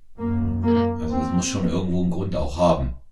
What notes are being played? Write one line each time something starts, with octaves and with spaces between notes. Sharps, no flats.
F#2 A#3
A#3
C4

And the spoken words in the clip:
Hm. Also das muss schon irgendwo einen Grund auch haben.